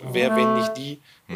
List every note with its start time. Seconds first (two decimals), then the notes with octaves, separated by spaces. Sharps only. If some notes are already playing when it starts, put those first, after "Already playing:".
0.02 C3
0.08 B2
0.13 F#3
0.19 A#3
0.25 A3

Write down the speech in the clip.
Wer, wenn nicht die, hm.